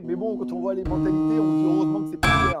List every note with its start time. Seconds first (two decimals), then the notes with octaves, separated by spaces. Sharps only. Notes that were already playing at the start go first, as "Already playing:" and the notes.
0.03 B2
0.85 D3 D#3
2.23 E1 A2 C#3 E4 D6